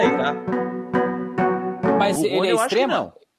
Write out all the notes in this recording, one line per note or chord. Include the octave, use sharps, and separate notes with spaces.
F#3 B3 A4
F#3 B3
F#3 B3
F#3 B3 F#4
F#3 A3 C#4